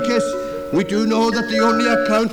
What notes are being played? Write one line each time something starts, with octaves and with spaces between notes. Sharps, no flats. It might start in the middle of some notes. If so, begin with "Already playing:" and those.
Already playing: D4 C#5 E6 F#6
C#5
F#4
A#4
A#4
D4
F#4
A#4 G#6 A#6
C#5
E6 F#6
D4
F#6 G#6
C#5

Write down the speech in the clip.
case, we do know that the only account